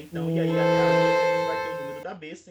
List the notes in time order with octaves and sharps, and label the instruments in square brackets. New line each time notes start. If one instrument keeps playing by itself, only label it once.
[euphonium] E3
[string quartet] A4 C5